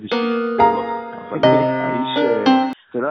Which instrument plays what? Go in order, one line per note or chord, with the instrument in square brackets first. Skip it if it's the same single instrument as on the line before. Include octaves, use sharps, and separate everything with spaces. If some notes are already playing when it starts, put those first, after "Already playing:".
[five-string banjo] A#3 B3
[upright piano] G#4 F5 A#5
[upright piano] C3 [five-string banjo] D#5
[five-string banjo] D4 A#4
C4